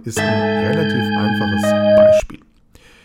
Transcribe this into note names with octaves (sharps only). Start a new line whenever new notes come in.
G#2 A4 E5 G#5 G6
D#5